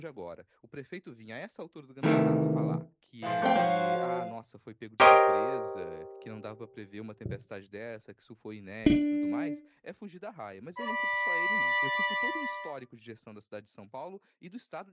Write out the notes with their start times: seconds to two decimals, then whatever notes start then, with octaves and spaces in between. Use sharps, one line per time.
2.03 C3 D#3 E3 A3
3.22 E3 F3 F5
3.42 A3 C4 G5
3.55 F3 F#4 C5 C#5
5.00 G4 A#4 C5 C#5 D#5 G5
8.86 D4
10.78 D5 B5